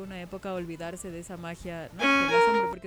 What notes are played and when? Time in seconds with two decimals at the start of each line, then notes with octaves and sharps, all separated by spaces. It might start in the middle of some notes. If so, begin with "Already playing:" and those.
1.99 C#4 G#5
2.30 A#4